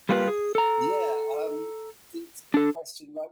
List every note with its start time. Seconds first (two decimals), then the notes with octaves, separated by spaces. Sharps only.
0.09 G3 A#3 F4 G4 B4
0.28 G#4
0.55 A4 A#5
2.54 D4 A4